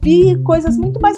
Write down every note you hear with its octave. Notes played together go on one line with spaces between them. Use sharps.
F3
C3
F4
A#3
C3
E4